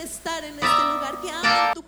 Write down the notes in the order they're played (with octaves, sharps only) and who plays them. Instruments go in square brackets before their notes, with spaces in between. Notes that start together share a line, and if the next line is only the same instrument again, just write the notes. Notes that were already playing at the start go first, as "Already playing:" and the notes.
[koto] B3 D5 E5 A#5
A#3 A4 A#4 D5 G5 A5